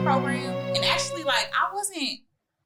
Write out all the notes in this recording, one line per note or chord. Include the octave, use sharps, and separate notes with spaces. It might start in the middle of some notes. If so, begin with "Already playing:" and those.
Already playing: B2 F#3 C5
C#5